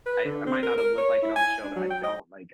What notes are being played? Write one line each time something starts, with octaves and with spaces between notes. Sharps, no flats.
B4
D3
C4
A#4
A#4
C#5
E4
G#5
D4
F#3
G5
D#5